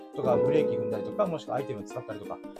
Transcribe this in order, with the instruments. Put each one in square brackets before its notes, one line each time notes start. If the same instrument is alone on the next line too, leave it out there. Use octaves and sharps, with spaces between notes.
[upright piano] B2 F#3 A3 A4
B4
A4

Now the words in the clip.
とかブレーキ踏んだりとか、もしくはアイテム使ったりとか、